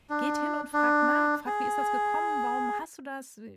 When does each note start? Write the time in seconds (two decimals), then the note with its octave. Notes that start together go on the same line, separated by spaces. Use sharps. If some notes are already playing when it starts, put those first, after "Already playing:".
0.10 D4
0.73 D4
1.47 G#4